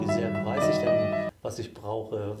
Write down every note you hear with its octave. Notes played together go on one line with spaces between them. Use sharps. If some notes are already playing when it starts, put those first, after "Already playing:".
Already playing: G2 D#3 F#3
E5
E5
D5
G2 D#3 F#3 D#5
D#5
E5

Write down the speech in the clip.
Wie sehr weiß ich denn, was ich brauche?